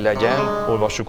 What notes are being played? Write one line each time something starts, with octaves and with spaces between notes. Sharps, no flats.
C3
G3
D4
G#3